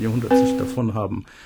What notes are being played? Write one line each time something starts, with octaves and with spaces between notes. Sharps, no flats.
C4 B4